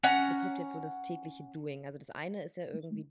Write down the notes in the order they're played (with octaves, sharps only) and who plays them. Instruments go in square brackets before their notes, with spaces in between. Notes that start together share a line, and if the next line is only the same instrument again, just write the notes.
[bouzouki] C#4 F#5 A#5